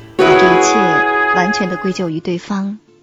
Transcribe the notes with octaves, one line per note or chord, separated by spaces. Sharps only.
E4 F#4 G#4 B4 C#5